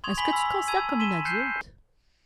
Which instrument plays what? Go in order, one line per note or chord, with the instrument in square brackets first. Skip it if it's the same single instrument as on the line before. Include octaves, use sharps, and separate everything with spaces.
[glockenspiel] C6 C#6 D#6 G#6 F7
G#5 B5 B6 F#7 G7
B5 E6
A5 B5 E6 G#6 D#7
C6 B6 D#7 E7 G7
F#6 G6 C7 C#7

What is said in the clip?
Est-ce que tu te considères comme une adulte?